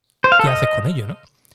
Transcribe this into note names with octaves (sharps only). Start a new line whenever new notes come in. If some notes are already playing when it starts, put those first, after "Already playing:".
C5
F5
A4
D#5